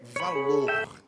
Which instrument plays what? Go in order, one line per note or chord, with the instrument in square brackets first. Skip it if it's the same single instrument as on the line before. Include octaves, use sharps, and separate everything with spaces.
[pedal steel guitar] C#5 B5
[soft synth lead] G#4
A4
[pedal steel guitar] E5 G5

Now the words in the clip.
Valor.